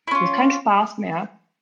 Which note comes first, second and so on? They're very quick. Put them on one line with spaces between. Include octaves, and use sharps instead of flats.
E4 C#4 F4